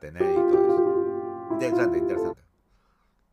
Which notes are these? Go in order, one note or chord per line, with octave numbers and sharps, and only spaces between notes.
G4
F4
G4
F4
G4
F4
E4
F4
G4
A4